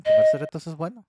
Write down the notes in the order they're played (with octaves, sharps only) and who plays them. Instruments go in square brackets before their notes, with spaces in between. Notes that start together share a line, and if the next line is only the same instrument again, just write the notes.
[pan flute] D#5